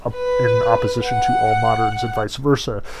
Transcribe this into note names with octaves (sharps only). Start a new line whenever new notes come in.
B4
F#5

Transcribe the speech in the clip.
up in opposition to all moderns and vice versa.